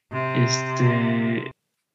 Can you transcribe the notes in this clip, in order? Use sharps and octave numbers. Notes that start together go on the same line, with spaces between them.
C3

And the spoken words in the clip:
Este,